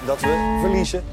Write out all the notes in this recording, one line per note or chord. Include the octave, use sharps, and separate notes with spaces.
A3 G#5 A#5